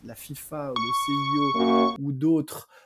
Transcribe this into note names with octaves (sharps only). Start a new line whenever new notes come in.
C#6
F#2 A#3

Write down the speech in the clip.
La FIFA, le CIO d'autres